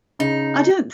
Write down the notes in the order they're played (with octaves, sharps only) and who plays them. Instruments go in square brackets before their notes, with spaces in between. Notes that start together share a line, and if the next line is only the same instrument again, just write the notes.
[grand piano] C#3 [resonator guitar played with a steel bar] D#4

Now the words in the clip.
I don't